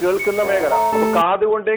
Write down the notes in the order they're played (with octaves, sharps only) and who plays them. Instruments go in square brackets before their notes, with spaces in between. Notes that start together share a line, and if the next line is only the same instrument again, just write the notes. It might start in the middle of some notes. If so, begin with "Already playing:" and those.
[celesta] C#7
[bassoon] F#2
[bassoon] A3 [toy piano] C#5 A#5
[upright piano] A3 [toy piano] G4 [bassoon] A4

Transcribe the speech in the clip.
കേൾക്കുന്ന മേഖല. അപ്പൊ കാതുകൊണ്ടേ